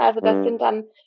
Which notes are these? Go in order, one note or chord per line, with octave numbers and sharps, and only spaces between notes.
G2